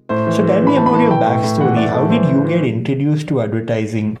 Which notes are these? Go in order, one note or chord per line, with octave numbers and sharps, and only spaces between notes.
A2 C5
E3
E3
E3
B5
E3 A5
B5
E3 A5
E3 G5
A2
A2
E3 F#5
A2 D5
A2 A4
E3 C5
E3
E3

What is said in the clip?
So, tell me about your backstory. How did you get introduced to advertising?